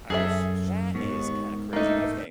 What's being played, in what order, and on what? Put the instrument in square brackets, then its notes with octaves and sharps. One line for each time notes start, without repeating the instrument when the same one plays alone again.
[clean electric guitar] F#2 [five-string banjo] G#4 A4 E5
[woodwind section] D#2 B3 C#6 [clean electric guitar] G#2
[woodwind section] A3 [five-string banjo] A#3 D#4